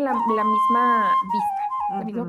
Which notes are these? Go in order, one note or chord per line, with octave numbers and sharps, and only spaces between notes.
G#5
C6
A#5
C#6
C6
A#5
G#5
G5
G#5
C6
G#5
G5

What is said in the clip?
la, misma vista, la misma